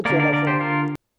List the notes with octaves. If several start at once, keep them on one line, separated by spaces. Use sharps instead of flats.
D3 A#3 A#4 D5
A#4 D5
A#4 D5
G4 C5
F4 A#4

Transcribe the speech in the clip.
tu as la foi?